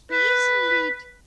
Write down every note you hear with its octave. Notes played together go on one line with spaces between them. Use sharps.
B4